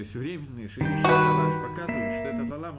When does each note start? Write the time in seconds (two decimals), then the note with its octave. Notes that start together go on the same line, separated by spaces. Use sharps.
0.81 D#3 G3 G5
1.04 F#4 B4
1.89 A#3 E5